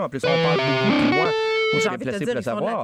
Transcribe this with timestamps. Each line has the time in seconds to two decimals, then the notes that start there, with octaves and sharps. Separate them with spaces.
0.24 E3 B4
0.56 G4 E5
0.90 C4 D4
1.12 F#4
1.25 A4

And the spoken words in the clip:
En plus, on parle beaucoup, puis moi, moi, J'ai envie de te dire, ils font de la.